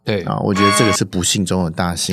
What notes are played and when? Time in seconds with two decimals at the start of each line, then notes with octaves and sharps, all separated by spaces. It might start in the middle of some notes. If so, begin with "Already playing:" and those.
0.57 G#3 C#6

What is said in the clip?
对啊，我觉得这个是不幸中的大幸。